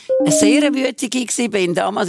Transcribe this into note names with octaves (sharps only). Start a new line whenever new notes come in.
C5
D4
D#5
D4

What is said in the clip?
sehr wütige bin damals.